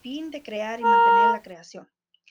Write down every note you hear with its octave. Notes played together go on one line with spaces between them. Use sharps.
A#4